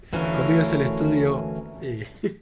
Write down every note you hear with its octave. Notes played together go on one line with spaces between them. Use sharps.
D2 E3 A3 C#4 A#4 F5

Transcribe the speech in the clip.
conmigo es el estudio. eh,